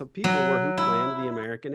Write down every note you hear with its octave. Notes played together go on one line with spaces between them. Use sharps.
F#3
E4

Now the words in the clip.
of people were who planned the American